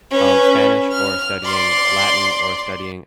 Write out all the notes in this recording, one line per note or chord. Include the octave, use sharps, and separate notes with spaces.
C#4 B4
F6
D5 C6